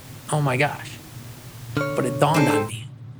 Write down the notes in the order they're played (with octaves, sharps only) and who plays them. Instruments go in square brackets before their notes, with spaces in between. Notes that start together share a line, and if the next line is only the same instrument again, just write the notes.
[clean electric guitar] D3 C#5 [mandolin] F6
[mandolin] C4 D#4 C5 [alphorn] D4 [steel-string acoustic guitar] G#4 A4